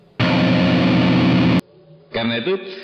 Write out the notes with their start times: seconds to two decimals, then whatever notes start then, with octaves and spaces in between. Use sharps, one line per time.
0.20 B1 F2